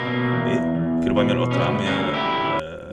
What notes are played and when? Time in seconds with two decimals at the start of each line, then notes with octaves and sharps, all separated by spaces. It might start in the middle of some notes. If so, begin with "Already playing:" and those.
Already playing: B2 A#3
0.32 E2
0.75 E2
1.16 B2
1.51 C#4
1.58 D2 B3
1.86 A#3 C#4
2.00 D3
2.14 E4 G4
2.41 D3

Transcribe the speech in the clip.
إيه؟ كيلو باميه القطه العاميه آه...